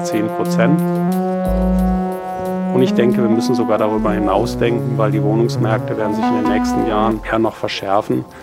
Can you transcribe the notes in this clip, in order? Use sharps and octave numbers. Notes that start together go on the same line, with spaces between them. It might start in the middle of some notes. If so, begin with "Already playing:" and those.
Already playing: F3
F#3
G#3
B3
A3
F#3
B2
C#3
B2
C#3
A3
B3
B3
G#3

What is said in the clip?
10 Prozent. Und ich denke, wir müssen sogar darüber hinausdenken, weil die Wohnungsmärkte werden sich in den nächsten Jahren eher noch verschärfen.